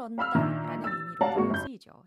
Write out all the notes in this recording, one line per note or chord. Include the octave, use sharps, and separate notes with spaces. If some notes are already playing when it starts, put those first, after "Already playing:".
F5 B5 E6 F6
A#2 D#3 D4 E5 A#5 E6
E6 A6
C#5 D5 F5 F#5 A5 A#5
G#1 G#3 A#3 F#4 C#6
F#1 G6